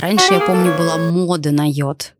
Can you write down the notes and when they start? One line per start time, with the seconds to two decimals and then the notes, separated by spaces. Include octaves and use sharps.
0.18 F#4
0.28 G4
0.39 A#3 G#4
0.53 A4
0.59 E3
0.66 C#5
0.79 A2 C#5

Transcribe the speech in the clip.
Раньше, я помню, была мода на йод.